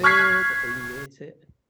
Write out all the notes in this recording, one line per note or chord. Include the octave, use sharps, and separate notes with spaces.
C#6 F6 F#6 G#6 B6 C7